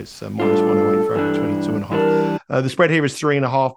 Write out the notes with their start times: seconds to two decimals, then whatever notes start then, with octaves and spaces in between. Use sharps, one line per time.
0.40 A2 G3 D4 F4 A4
1.15 G2 E3 G3 D4
1.91 E3 G3 D4 A#4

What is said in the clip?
It's uh, minus 108 for over 22 and a half. Uh, the spread here is three and a half.